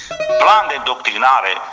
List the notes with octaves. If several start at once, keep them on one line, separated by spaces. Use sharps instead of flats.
E5
D#5
F#4